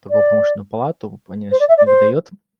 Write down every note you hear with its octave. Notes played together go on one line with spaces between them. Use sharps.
D5
C5
D5
E5
D5
C5